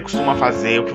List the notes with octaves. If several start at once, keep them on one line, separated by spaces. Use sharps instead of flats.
A3 C#4 F4